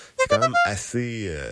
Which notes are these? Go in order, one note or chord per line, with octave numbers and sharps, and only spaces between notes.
C5
D5
E5
F5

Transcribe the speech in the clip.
C'est quand même assez...